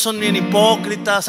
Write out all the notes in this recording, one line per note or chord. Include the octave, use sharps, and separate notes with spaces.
F3 F#3 A#3 D4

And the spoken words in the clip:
son bien hipócritas,